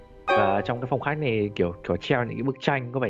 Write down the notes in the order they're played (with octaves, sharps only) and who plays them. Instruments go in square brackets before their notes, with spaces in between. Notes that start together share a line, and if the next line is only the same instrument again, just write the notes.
[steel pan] F#4 C#5 G5 D#6